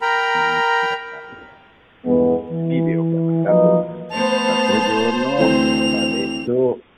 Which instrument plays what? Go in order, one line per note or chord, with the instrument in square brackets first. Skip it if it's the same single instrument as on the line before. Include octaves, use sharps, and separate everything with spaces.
[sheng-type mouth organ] A#4 G5 A#5 B5
[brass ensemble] E2 G2 G#3 A3 B3
E3
F3 F#3 A#3 D#4 B4 D#5
[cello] A3 B3 [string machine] C5 [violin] A5 F7
[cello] D2 [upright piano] E3 A3 C4 [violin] F7